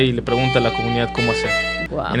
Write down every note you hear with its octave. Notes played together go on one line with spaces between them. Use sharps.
G4
A4
E5